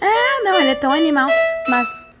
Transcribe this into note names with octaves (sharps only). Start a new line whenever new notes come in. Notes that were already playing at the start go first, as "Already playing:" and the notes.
D5
D5
D5
E5
E6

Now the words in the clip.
Ah, não, ele é tão animal. Mas